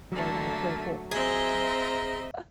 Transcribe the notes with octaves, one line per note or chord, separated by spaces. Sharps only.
D3 F#3 A3 A#3
C4 F4 G#4 D#5 E5 A#5